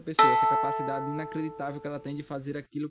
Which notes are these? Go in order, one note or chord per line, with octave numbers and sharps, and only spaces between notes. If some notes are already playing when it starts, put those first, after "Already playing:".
A4 E5